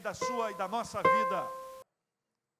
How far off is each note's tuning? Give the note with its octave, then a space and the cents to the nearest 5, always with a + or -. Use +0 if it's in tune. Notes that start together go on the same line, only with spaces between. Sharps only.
C5 -40
C5 +5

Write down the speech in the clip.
da sua e da nossa vida.